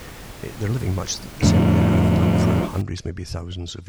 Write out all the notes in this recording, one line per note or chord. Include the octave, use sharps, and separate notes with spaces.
F2 A2 D3